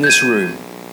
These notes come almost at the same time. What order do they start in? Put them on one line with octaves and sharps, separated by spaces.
G6 G#6 D#7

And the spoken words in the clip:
this room